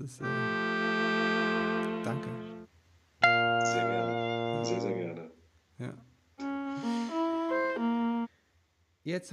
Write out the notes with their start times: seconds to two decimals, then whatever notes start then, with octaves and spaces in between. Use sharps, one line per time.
0.23 F3 A3 G4
3.24 A#2 F5
6.40 C#4
6.84 A#3
7.12 E4
7.50 C5
7.80 A#3